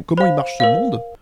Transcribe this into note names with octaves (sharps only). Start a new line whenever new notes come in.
C5 F5 B5
A#4 C#5 F5